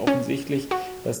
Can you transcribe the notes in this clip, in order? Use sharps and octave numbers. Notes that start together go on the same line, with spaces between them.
C#4
F#4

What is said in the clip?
offensichtlich, dass